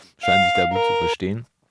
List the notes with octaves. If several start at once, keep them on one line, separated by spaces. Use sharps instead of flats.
F5
A#4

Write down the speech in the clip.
scheinen sich da gut zu verstehen.